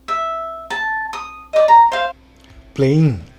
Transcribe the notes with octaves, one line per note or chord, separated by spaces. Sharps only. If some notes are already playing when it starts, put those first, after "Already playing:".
E5
A5
D#6
D5 D#5
A#5
C5 F5